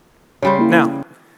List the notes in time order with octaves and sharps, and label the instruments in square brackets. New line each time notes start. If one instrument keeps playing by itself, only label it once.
[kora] C#3 G3 C5 [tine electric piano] C#5
[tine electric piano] A#3 E4